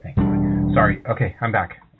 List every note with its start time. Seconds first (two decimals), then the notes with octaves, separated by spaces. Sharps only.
0.17 E1 G3 A#3 D4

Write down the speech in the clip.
Thanks. Bye. Sorry. Okay, I'm back.